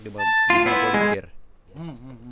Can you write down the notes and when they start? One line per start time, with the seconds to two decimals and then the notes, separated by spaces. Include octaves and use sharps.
0.19 A5
0.50 F4 C6
0.66 B3 E4
0.94 G#3